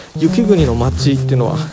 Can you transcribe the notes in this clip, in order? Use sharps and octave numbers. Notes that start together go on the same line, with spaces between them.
D#3
F#3
D#2
E2
C3
D#3